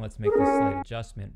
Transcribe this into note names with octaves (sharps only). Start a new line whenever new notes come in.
G#4
A#4
C#4